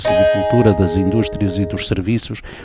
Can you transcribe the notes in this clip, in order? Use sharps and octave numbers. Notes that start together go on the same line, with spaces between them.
D#4 G#4